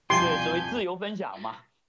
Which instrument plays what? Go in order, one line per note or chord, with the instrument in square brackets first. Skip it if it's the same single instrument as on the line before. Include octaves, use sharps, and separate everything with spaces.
[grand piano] E1 C2 F2 [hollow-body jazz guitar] F4 G4 [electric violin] G#5 G6 [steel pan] C6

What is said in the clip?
对所谓自由分享嘛，